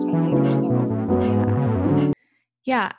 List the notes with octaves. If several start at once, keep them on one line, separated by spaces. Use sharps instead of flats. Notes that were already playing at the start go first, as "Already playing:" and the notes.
Already playing: F#3 B3 D4 G#4
E3
C#3 F#3 A3 C#4 E4 B4
B2
A2
F#2 G#3 B3 F#4
G#2
G#2
C#3
A2
F#2
G#2 D3 F#3 C#4